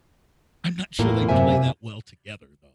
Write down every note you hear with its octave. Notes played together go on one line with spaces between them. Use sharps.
E2 A2 A#3 F4
F#2 C3 A#3 C5 E5 G#5